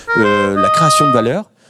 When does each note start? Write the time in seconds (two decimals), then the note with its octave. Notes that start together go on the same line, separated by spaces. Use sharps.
0.09 A#4
0.24 C5
0.57 D#5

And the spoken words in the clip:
euh, la création de valeur